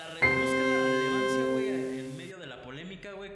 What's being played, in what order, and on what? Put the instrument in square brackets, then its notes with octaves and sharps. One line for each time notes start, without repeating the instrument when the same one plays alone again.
[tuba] C3 [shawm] C5 [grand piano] C7